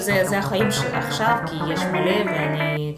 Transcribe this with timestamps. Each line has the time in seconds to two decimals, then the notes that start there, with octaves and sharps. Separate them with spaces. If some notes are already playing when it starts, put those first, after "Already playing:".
Already playing: G#3 A#3
0.10 C#3
0.27 D3
0.44 C#3
0.60 C3 A3 B3
0.77 C#3
0.82 B3
0.94 D3 A#3 C4
1.10 D3
1.27 D#3 C4 D4
1.43 E3
1.60 F3 D4
1.70 C#4
1.77 F#3 C4 D4
1.93 D#4 F4
2.06 E4
2.10 D#4 F4
2.27 D4 E4
2.39 D4
2.43 C#4 D#4
2.60 D4 E4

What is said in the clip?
זה זה החיים ש- עכשיו, כי יש מלא אוקיי. ואני,